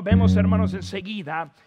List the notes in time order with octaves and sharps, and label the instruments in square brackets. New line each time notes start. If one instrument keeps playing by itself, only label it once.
[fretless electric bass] F#2